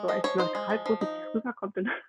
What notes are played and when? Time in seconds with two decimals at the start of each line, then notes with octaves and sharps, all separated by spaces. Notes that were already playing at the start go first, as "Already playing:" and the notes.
Already playing: G#3
0.08 F3 D#5
0.24 F3 C#5
0.38 D#4 C5
0.55 G#3
0.70 F3
0.86 F3
1.01 D#4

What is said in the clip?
so als neutral positiv rüberkommt, dann